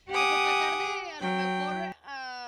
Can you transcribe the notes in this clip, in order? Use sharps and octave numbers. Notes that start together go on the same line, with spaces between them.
G4 F#5 G#5 D6 D#6
F#3 G5